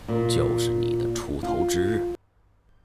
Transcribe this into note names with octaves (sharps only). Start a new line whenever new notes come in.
A#2
F4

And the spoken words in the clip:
就是你的出头之日。